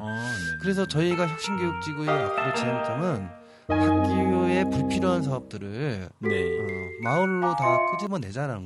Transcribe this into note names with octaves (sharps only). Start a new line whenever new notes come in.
G6
A4
A#4
G4 D#5 F5
E5 A5
A#3 D#5 G5 A#5
F#2 D#3 D#5 G#5
C2
F#4 G4 A4 B6
C7
F#6 C#7
F5 G#5 A#5 D6
F4 D#5 E5 C6 C#7